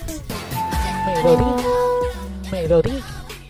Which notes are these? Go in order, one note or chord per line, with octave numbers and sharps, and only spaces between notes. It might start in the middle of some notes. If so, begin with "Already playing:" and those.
A5
B3
B4